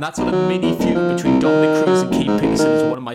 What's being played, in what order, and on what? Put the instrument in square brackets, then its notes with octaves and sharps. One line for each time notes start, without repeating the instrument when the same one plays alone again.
[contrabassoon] B1
F#3
E2
D#1
F3
C2
D#3
F#3
F1
G#2
A1
D#3